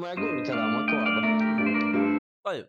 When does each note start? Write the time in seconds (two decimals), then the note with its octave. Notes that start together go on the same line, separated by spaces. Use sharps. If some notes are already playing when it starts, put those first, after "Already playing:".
0.17 G2 C5 D#5
0.52 A3 D5 F5
0.88 A3 D#5 G5
1.06 D5 F5
1.23 A3 A#4 D5
1.40 G4 A#4
1.58 G2 D5
1.66 C5
1.74 A#4 D5
1.93 G2 A4 C5